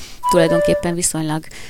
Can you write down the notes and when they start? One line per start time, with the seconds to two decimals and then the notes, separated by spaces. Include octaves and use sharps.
0.24 B5
0.36 C#5
0.48 D5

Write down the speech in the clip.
tulajdonképpen viszonylag